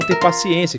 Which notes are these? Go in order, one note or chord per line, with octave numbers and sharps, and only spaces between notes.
E5
A#4
F4